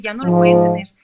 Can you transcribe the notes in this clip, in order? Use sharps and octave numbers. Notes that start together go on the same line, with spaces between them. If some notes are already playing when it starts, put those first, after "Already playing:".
G#2 F3